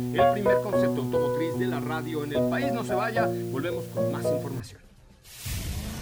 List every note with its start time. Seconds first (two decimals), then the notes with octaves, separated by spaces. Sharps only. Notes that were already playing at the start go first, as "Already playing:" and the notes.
Already playing: B2
0.18 C#5 F5
0.45 B4 D#5
0.73 B2 C#5
1.13 B4
1.54 B2
2.35 B2 B4 D#5
2.62 C#5 F5
2.89 D#5 F#5
3.16 A#2 F3 C#5 F5
3.70 B4
3.97 A#2 F3 C#5
4.24 B4 D#5